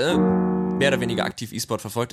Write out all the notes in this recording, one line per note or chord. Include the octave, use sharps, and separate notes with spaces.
D#2 D#3 F#3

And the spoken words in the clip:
äh, mehr oder weniger aktiv E-Sport verfolgt.